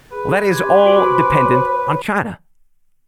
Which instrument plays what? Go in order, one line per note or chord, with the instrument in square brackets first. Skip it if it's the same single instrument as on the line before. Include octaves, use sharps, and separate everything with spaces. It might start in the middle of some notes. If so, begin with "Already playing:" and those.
[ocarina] G#4 [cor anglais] B4
[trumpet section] C#4 C6 D6 [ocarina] G4 [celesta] G#6
[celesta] F#4 D7 F#7 [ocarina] C5
[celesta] C#5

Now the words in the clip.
well, that is all dependent on China.